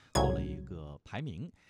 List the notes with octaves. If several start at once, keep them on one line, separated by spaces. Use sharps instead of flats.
C2 A2 C#3 F#3 G#6